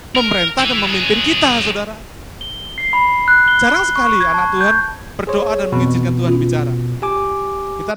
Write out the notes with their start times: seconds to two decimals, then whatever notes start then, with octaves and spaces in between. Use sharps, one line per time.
0.15 A#4
0.59 E3
0.87 F#3 G#4
2.41 G7
2.78 C7
2.93 B5
3.28 F#6
3.48 G7
3.96 C#6
4.20 G#6
4.34 A5
4.61 G6
5.27 G#4 C5 C#5 C6 G#6
5.72 F2 B2 E3 C4
6.25 C#4 F4
7.02 G4 G#5 D6